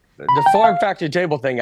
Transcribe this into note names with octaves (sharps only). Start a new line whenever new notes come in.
B5
A#5
G5
A5
F5